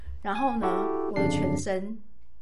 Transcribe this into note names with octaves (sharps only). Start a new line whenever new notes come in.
G#5
E4 F#4 G4 A4
G1 F2 C#3 D4 C7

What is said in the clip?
然后呢，我的全身